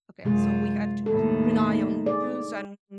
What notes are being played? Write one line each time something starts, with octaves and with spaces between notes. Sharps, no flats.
F#2 C3 G#3 F4 G#4
D#2 A2 A4
D#4
G#4 D5